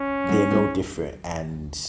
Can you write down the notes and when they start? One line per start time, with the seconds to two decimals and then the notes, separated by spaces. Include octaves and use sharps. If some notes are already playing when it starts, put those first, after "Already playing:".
Already playing: C#4
0.28 F#3 A3
0.50 G3 B3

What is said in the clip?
they're no different. And